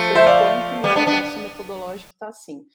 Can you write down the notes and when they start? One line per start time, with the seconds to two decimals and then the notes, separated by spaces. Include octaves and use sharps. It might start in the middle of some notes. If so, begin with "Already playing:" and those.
Already playing: F3 A3
0.15 C5 E5
0.27 D5 F5
0.84 G3 B3
0.96 B3 D4
1.07 B3 D4